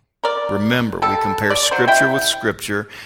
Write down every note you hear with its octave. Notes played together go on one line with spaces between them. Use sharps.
A#4 D5
G3 A4
D5
F#3 C5
E4 G5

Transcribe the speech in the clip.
Remember, we compare Scripture with Scripture